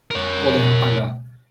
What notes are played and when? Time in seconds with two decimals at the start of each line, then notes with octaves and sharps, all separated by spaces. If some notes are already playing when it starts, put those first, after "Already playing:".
0.11 A#4 C#5